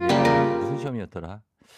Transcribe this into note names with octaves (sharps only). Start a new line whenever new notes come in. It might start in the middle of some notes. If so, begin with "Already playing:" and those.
Already playing: F4
C#3 G3 A#3 G4
A#4